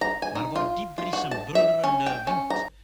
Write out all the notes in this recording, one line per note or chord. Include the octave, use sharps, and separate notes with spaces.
A#5
G#5
D#4
F4
F4
F#4
A5
E5
C#4
G5
C#4
A#5